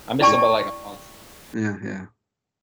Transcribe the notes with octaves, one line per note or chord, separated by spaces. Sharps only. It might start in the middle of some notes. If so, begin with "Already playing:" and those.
E4 D5 G5 A5 C#6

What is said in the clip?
I missed it by like a month. Yeah, yeah.